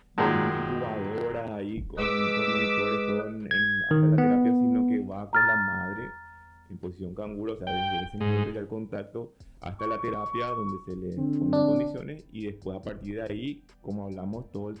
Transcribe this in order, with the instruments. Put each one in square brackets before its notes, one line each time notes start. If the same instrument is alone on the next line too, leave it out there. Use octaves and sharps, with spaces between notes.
[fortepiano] F#2 A#2 D#3 G#3
[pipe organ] G#3 G#4 B4 [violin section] D6 E6 B6
[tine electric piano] G#6
D#3
B3
[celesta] A#5 F6 A6
[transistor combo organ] G5
G#2
[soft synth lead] C#6
[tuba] D3 [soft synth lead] C4
[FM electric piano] D4